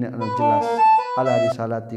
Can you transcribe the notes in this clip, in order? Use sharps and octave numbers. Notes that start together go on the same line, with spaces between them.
B4
D4
A#3
A5
B4
E5